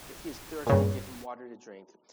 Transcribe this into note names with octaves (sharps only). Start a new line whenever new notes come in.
G2 A#2 C#3